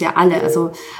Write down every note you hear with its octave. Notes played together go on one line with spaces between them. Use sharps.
F4
E4
F#4
A#4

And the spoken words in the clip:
ja alle. Also